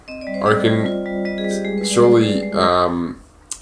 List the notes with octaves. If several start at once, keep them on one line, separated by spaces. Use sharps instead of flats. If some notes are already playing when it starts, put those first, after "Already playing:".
C4 D#5
D5
G3
C5
G3 D5
F4
F4
G3
G3 D#5
G#4
G3
G4
G#3 G#4
B4
G#3
D5
G#3 D5
G#3
G#3